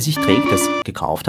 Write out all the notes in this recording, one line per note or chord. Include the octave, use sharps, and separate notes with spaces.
C#4 D5
D4
F4 D5
D4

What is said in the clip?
sich trägt, das gekauft